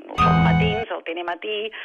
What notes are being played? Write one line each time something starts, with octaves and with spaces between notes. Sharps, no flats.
D1 E2 E3 G#3 C5 F#5 D#6